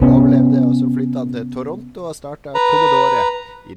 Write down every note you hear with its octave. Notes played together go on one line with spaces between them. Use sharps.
C3 B3 C#4
B4 A#5